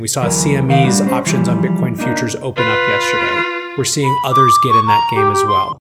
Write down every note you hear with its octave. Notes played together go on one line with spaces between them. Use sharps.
D2 E3 F#3 A#4 B4
D#3 F5
A2 G3 D4 F#4
C#4 C5
E3 F3 G3
A#3 D4 D#4
F4 B4
B5
D6
C#6
A#5
G4
G4
C6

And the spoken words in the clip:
We saw CME's options on Bitcoin futures open up yesterday. We're seeing others get in that game as well.